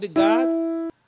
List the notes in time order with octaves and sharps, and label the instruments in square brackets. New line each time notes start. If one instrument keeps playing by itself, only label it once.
[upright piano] E4